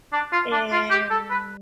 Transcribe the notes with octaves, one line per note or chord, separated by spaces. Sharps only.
D4
F4
D4
F4
G4
A4
B4